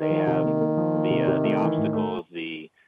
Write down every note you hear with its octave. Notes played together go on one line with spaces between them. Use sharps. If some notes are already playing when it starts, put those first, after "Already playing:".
Already playing: D#3
F3
C3
A#3
A#3
F3
A#3
C3
C3
A3
E3
A2
A3